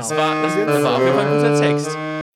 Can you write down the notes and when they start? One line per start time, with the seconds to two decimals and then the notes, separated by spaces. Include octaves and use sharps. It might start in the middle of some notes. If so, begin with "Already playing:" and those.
0.09 D#3
0.67 D3
0.77 D3
0.86 B2
0.95 C3
1.10 C#3
1.24 D3
1.82 D#3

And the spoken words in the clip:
Das, war, das jetzt war auf jeden Fall ein guter Text.